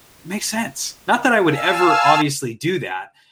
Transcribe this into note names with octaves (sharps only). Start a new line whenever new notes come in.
F5 G#5 A5 E6 F6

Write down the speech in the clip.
it makes sense. Not that I would ever obviously do that,